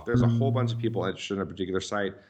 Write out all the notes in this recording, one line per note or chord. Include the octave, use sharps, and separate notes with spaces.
B2
A#2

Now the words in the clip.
If there's a whole bunch of people interested in a particular site,